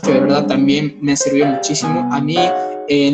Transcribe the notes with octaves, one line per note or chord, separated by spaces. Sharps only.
G3 G#3 C4 D4 G#4 C#5
C5
G4 G#4 D5 E5 F5
C2 B3 G#5
D#4 F#4 G#4 C#5 F5 F#5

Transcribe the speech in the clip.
que de verdad también me han servido muchísimo. A mí, en